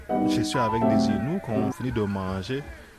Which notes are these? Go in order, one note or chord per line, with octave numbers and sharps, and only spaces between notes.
D#3 G3 B3 D#5 F#5
B5
A5
C3 F#3 A3 C4 E5 G5
C3 F#3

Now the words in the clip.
je suis avec des Inuits, quand on finit de manger,